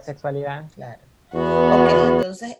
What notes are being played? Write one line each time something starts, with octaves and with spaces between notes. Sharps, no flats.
E2 B3 F#4